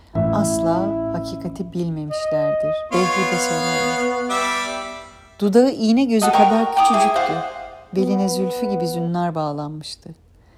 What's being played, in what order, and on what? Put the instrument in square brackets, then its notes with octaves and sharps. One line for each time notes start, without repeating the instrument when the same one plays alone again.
[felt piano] A1 [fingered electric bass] A2 [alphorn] E4 [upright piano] E5
[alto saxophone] D#5
[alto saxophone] B3 [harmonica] F4 C#5 F5
[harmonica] C#5 F5
G3 E5 D6
[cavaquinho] F#4 A4 D#5
A#4 G5 A#5 C#6
G5 D6 D#6
E4 G#4
C5 D5 F5 F#5
[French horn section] B3